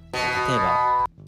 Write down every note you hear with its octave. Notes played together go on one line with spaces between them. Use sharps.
B2